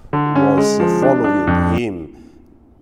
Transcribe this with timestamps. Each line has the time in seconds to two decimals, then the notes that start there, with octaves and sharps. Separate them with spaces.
0.13 D3
0.35 C#4
0.58 G#3
0.80 F3
1.02 D4
1.24 D4
1.47 F2